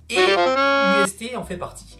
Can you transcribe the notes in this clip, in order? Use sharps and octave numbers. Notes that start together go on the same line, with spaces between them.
F#3 F#4
G3 G4
F3 F4
C4
C#4